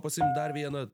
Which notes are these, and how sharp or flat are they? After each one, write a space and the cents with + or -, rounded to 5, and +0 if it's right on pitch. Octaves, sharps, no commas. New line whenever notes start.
F5 +45